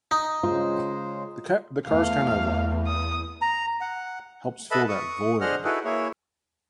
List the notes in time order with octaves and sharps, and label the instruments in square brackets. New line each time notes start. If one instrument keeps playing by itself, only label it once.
[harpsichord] D#4
[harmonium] C#3 G#3 C5 [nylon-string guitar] F4
[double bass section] E2 [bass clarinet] A3 [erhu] F5
[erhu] D#6
[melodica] A#5
F#5
[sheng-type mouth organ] A4 B4 D#5 E5 A5 B5
C#6 D#6
D4 G#4 C5 D#5 F#5 F6
D#4 E4 F#4 G#4 A4 B4
A#3 E4 G#4 C#5 E5